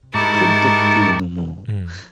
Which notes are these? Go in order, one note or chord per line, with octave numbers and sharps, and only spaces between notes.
G#2 D#4 E4 G4 A#4 A5 C#6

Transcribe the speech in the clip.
ポッドっていうのもう、ん。